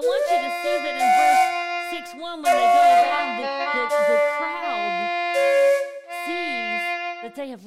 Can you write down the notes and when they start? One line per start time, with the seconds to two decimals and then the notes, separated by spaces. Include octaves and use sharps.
0.02 B4
0.11 C#5
0.19 D5
0.27 F4 F5
0.64 D5
1.00 F#5
2.45 F#4 F5
2.52 D5
2.60 F5
2.82 F4
2.88 A3
2.96 B3
3.02 C#4
3.10 D4
3.17 F4
3.42 C#4
3.60 F4
3.65 D4
3.90 D4 D5
4.62 F4
5.35 C#5
6.07 F4